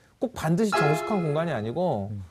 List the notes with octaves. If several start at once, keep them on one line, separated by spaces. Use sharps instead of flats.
F4 G#4 E5 G#5 E6